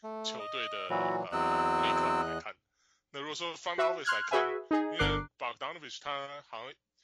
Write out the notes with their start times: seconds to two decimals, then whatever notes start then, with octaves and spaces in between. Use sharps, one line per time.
0.04 A3
0.40 D#5
0.90 A#2 E3 F#3 E4 F#4
1.32 E2 F#3 C4 D#5 E6 F#6
3.78 F#4 E5
4.05 C6 F6 F#6 G#6
4.31 F#4 G#4 B4 E5 G#5
4.71 D#4 G#4
4.99 G1 D3 A#4 D6 F#6 C7